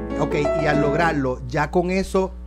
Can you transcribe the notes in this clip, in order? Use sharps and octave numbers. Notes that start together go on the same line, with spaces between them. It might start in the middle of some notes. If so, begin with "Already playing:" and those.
Already playing: A2 E3 G#3
C#4
A2 F#3 A4
E5
E5
C3 D#3 G#3 E5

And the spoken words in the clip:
Eh, ok, y al lograrlo, ya con eso